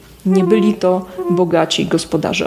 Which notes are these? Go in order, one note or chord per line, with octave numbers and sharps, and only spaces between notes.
G4
F#4
F4
F#4
F4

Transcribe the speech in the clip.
Nie byli to bogaci gospodarze.